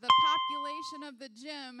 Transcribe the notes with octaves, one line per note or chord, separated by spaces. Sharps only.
C6